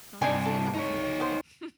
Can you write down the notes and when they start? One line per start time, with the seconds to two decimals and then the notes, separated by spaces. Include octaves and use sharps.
0.22 G2 C3 D4 D#4 G#5
0.46 A4
0.75 D#4 C#5
1.20 B3 C5